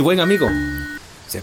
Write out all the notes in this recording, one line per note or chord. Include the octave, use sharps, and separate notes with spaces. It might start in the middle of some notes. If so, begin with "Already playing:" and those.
F#6 A#6
C#2 D4